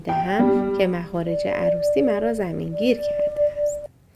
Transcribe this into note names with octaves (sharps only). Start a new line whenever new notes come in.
G5
G3
D5
D5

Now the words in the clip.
دهم که مخارج عروسی مرا زمینگیر کرده است.